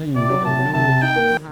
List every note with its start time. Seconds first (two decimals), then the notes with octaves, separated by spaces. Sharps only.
0.16 C3 D5
0.30 F#3
0.45 C3 A5
0.59 F#3
0.73 C3 A5
0.88 C3
1.02 D#4 G5
1.16 A#3